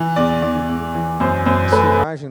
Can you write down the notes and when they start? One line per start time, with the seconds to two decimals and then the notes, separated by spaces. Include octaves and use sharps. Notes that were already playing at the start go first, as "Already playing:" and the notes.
Already playing: E3
0.16 E2 D5
0.42 E2 D5
0.69 E2
0.95 E3
1.20 F#2 C5
1.46 F#2 C5
1.72 A3 B4